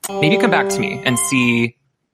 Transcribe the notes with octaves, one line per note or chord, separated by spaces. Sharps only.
G3
F5
C6
A#5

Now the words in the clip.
Maybe come back to me and see